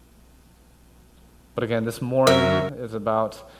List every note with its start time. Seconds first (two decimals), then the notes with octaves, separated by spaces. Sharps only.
2.27 F#2 A#4 E5